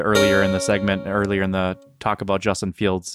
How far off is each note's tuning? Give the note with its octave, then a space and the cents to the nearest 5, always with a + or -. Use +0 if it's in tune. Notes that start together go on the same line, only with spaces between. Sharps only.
C#4 +0 A#4 +0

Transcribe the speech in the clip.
earlier in the segment, earlier in the talk about Justin Fields.